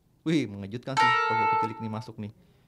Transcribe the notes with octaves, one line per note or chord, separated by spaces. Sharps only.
A4 A#4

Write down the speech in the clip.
Wih, mengejutkan sih Koki Koki Cilik nih masuk nih.